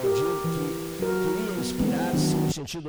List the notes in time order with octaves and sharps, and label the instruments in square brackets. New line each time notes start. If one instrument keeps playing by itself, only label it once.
[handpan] G4 A#4
E3
F#3 F#4 A#4
B3
E3 G#3 B3 C4
D#3 F#3 B3 D4